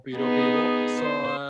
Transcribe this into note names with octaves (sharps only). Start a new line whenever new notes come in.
B3 D#4 G#4
C5